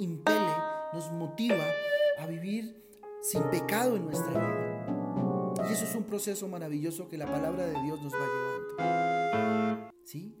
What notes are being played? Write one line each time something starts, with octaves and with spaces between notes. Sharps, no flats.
D#4
D5
C3 C#4 D4 A4 A#4 D#5
E3 F3 B4 C#5
A#2 G#3 F4 G#4 E5
F#3 B3 C#4 D4
C3 F#3 G3 A3 C4 F#4
D#5 E5
D2 C#4
A5
G#4 B4
E3 C4 F4 F5
A2 A3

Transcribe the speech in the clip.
impele, nos motiva a vivir sin pecado en nuestra vida. Y eso es un proceso maravilloso que la palabra de Dios nos va llevando. ¿Sí?